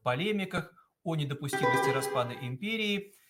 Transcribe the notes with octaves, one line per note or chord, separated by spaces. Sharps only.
G4
B4
G4
G#4